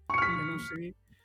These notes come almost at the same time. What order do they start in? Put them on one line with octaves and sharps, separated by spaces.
C#6 C#7 F6 B6